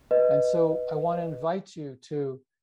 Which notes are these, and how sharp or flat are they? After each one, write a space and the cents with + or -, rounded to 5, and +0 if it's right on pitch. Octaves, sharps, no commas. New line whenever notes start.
B4 +0 D#5 +0